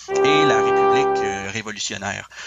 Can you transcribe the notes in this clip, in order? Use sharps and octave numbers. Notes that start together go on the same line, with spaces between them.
C#2 G4